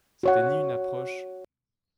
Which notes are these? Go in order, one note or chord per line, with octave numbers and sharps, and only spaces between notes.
F#4 C#5 F#5